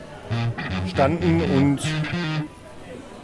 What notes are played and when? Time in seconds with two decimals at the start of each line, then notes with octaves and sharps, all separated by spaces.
0.31 A#2
0.70 F#2
0.95 F#2
1.21 F#2
1.38 F2
1.46 F#2
1.84 D#3
2.13 F3
2.24 D#3